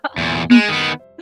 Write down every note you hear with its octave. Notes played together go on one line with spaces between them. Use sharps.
E2 A#2
G#3
D#3 B3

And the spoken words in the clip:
嗯。